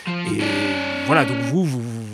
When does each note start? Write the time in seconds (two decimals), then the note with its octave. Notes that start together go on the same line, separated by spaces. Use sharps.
0.07 F3
0.40 C#4 D5